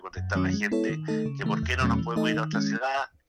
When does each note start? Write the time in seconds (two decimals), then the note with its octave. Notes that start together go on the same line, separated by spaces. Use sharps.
0.17 F#2
0.35 D#3 F#3 C#4
0.53 G#3
0.72 B3 E4 A4 C#5
0.89 D#3
1.08 A3 D#4 A4
1.26 C#3
1.43 E3 A3
1.63 E2
1.81 B2 F#3 A3 C#4
1.98 E3
2.16 A3 D#4 A4 D#5
2.34 D#3
2.53 G#3 C#4